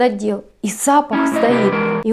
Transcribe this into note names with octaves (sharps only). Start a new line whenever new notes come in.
C#4 E4
A2 E4 D#5
C3 D4 G4 B4
E2 G#3 A#4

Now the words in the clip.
отдел, и запах стоит, и